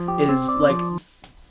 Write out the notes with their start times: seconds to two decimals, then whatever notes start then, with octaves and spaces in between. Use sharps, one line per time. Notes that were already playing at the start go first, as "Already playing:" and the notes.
Already playing: F3
0.08 G4
0.29 C4
0.48 D5
0.69 F3